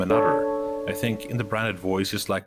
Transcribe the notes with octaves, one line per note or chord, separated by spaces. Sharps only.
D4 A4 C#5